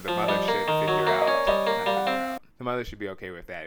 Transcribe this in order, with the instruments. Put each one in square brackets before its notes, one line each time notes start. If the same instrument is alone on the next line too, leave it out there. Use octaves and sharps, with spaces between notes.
[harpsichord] F3
[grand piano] D5
[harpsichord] G3 [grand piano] D#5
[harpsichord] A#3
D#3
F#3
[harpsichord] A#3 [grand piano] E5
[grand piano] D#5
[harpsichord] C#4
[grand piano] D5
[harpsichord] G3 [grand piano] D#5
[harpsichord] A#3
[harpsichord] G3 [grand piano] F5
[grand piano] F#5
[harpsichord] C4 [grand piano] F5